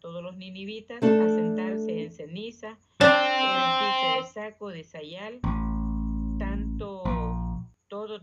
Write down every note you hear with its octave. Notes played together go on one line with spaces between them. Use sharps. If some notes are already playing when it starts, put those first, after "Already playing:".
A3 D4 A4
C4 D4
A1
A#1